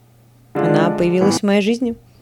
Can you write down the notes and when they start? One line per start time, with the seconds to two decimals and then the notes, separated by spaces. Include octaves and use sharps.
0.55 D3 G#3 D4 F4
1.21 A2 E3 B3